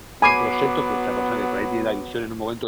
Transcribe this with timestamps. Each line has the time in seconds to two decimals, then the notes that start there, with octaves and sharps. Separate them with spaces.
0.22 F#3 B3 G#5 B5 D6 C7